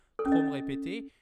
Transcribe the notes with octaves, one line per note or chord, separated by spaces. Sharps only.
A4
C#4
D#5